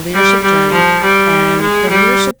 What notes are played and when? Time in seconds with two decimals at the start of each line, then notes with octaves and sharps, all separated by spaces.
0.14 G3
0.43 G3
0.72 F3
1.02 G3
1.60 G#3
1.89 G3